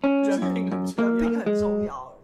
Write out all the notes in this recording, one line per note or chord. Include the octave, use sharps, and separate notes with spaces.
C#4
F#2
F#2
A#3
G#3